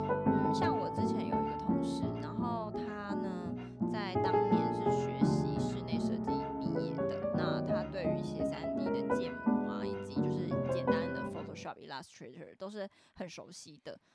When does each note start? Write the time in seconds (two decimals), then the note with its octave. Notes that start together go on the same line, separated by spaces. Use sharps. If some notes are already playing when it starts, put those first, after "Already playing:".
Already playing: G1 A4
0.09 B4
0.26 G2 D#3 G#3 C4 A4
0.45 A4
0.62 A1 A4
0.97 A2 F#3 A#3 A4
1.32 D2 A4
1.67 C#3 F3 A#3 C#4
2.02 A#1
2.38 A2 F3
2.74 E2 G#4
3.09 B2 F#3 A3 D4
3.45 B1
3.80 A#2 F3
4.15 A#1 G#4
4.24 A4
4.33 G#4
4.51 A#2 F3 A#3 D4 A4
4.86 F1 G#4
5.21 D#2 D3 F3 A3
5.56 B1
5.92 A#2 F#3 A3
6.27 C#2 A4
6.62 C#3 E3
6.75 B4
6.98 G2 C#5
7.22 D5
7.33 D#3 F#3 B3 D#4
7.45 D5
7.68 D2 D#5
8.04 D3 F3 G#3 D#5
8.40 C#2 D#5
8.63 E5
8.74 B2 G#3 C#4
8.86 A#4
9.10 E2 B4
9.46 B2 G#3 B3 D4
9.81 G2
10.16 D3 F#3 A#3
10.51 F1 C#5
10.69 C5
10.87 F2 C3 B4
11.22 G2